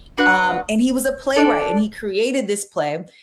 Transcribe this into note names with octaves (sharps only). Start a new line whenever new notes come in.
D4 F#4 B4 F#5
D4 A4 D5